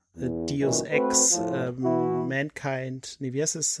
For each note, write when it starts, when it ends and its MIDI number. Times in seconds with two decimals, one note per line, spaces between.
0.15 0.52 40
0.60 0.81 37
0.60 0.81 46
0.60 0.81 51
0.60 0.81 52
0.60 0.81 54
0.60 0.81 61
0.92 1.23 57
0.92 1.23 60
0.92 1.23 66
0.92 1.23 71
1.32 1.63 45
1.32 1.63 53
1.84 2.27 52
1.84 2.27 64
1.84 2.27 66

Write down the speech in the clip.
äh, Deus Ex, ähm, Mankind, nee, wie heißt es?